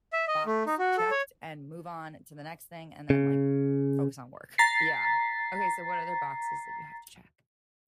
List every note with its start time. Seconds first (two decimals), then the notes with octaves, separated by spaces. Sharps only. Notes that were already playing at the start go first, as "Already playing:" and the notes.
0.13 E5
0.28 D#5
0.46 A3
0.67 D#4
0.79 F#4
0.97 A4
1.11 C#5
3.10 C#3
4.58 A#5 A6 B6 C7